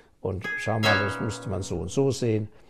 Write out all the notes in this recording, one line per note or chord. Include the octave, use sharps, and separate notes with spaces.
G#4
A#2 B3 C#4 D#4 E5 F5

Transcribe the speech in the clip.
und schau mal, das müsste man so und so sehen.